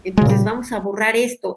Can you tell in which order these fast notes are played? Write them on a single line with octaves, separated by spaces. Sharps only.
G#3 C#3 A#2 G3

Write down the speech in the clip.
Entonces vamos a borrar esto.